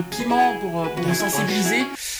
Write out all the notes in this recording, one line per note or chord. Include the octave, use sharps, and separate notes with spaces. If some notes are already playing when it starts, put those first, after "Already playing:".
Already playing: C#3 F#3
G#4
B4
E4 G#4
F#4 B4
F#4 B4
E4 G#4
E4 G#4
G#4 C#5
F#4 B4
E4 G#4
C#4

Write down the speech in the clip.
piment pour sensibiliser.